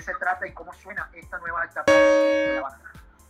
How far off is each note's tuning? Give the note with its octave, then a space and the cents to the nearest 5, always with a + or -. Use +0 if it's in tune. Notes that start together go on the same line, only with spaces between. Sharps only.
D#4 +0 C#5 +0